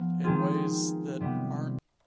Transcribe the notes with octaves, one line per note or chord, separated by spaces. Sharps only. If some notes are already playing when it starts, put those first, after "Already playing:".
Already playing: F3 B3
D#3 G#3 C4 F4 G#4
C3 G3 B3